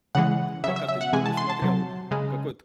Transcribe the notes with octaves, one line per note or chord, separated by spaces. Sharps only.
C#3 E3 G#3 F#5
C#3 F#3 E5
E5
E5
F#5
C3 E3 G#3 G#5
A5
C6
A5
C3 F#3
C#3 G#3